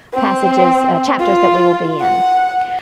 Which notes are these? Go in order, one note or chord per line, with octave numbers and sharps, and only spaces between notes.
C4
F4
F#5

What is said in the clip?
passages, uh, chapters that we will be in.